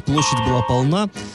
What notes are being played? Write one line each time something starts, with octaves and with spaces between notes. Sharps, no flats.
C5 A5 A#5 C6 C#6